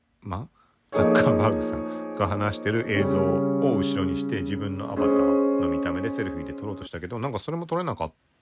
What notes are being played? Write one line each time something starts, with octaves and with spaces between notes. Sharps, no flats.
F3 A#3 D#4 G#4 C#5
C#3 G3 C#4
G#3 C#4 G#4 C5